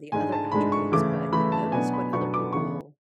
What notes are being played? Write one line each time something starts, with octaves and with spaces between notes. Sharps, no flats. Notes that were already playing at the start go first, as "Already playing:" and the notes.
G#2 G#3 D4 G#5
A5
G#2 G#3 D4 B5
C#6
C#3 E3 A3 D6
C#3 E3 A3 B5
A5
B2 F#3 B3 D4 G#5
B5
B2 F#3 B3 D4 C#6
D6
C#3 E3 B3 C#6